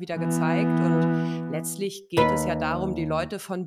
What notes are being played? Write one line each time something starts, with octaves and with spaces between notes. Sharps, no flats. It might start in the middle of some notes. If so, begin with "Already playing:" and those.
E3 B3
D#2 B4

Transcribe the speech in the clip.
wieder gezeigt und letztlich geht es ja darum, die Leute von